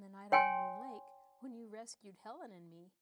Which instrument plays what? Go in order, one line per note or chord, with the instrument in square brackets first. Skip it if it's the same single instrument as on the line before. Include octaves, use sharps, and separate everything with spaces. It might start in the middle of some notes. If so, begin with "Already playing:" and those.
[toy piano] C#5 G5 G#5 C6